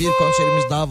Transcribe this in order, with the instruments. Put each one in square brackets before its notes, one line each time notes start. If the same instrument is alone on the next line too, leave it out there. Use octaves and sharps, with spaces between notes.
[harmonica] C5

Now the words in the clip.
bir konserimiz daha